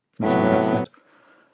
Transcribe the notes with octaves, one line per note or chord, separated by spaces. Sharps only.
A2 C3 F#3 B3